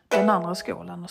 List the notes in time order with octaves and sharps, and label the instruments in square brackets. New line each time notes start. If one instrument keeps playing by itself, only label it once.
[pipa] G#3 B4 E5 F#5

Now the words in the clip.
den andra skålen och